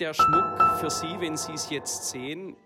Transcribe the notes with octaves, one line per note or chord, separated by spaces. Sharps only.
E6
E6
E6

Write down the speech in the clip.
der Schmuck für Sie, wenn Sie es jetzt sehen,